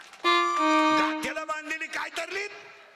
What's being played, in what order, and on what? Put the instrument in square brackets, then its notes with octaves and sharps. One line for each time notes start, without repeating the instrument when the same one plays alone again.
[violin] F4 [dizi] D6
[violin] D#4